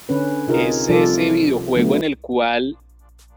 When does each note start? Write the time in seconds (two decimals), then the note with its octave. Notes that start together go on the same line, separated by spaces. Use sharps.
0.09 D3 C#4 B4
0.48 C3 D#4 F4 G#4 A#4
0.89 C3 F3 G3 F4 A4 D5
1.76 D3 F#3 A3 B3